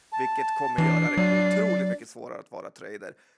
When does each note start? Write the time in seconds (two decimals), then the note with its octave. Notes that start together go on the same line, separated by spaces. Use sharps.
0.12 A5
0.78 E3 D4 C7
1.17 F#3 D5